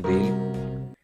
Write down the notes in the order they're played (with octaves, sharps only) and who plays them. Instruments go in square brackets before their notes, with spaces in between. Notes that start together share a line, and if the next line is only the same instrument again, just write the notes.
[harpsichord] F#2 [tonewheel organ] C3 [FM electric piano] G3 [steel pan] A#4